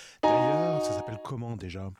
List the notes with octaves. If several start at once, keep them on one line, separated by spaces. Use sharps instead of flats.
D#4 F#4 G#5 A#5